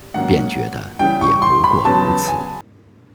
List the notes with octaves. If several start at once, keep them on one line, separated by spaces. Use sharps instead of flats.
G#2 D#3 F#3 A#3 C#4 F#5
C#3 E3 G3 G5
C#6
C6
B5
E2 C#3 F#3 B3 A5
G#5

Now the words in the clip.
便觉得也不过如此。